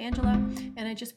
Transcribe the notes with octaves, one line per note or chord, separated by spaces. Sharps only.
C#4
G#3
C4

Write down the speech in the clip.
Angela, and I just